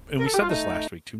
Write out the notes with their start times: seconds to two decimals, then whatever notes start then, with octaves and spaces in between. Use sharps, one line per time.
0.20 A#4
0.27 A4
0.34 G4
0.41 F4
0.49 A3 D#4